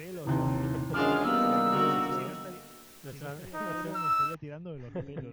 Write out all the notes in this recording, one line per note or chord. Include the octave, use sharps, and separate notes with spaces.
D#2 C3 E3
F#2 E3 G#3 D4 F4 D6 F6
G3 A#3 B3 D#4 E6
D3 F#4 A#4
D#4
E6